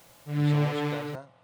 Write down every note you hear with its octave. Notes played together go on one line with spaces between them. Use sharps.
D3